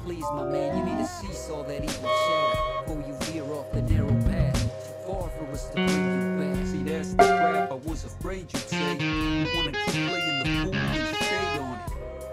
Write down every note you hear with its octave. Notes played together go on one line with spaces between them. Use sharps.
D5 A5 C6 D#6
F4 G4 D5 E5 F#5 D#6
C#5 F5
F#3 G3 B3 F#4 E5 B5
A#3 B3 D#4 D#5 E5 G5
D#5 C#6
A#2
G2 A#2
A#2 E3
E1 G3
C3 E3
A1 E2
F#3
G4 F5
F3
D#3
B4
G#4
D#3
F5
D#3
C#2
D#4
G#4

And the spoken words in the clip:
Please, my man, you need to cease all that evil chatter before you veer off the narrow path too far for us to bring you back. See, that's the crap I was afraid you'd say. You wanna keep playing the fool, then stay on it.